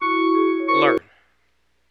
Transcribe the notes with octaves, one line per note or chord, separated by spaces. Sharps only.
E4 F#4 C#6
F#4 G#4
C#5
A#4 C5 C#6